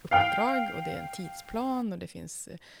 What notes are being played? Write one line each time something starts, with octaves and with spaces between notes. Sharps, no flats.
F5 G5 F6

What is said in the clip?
uppdrag och det är en tidsplan och det finns eh,